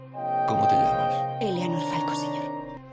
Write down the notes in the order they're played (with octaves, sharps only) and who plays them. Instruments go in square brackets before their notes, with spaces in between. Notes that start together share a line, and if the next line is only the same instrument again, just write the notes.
[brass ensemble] A#1 C#5 D#5 F5 G5
D#3 D4 C#5 A#5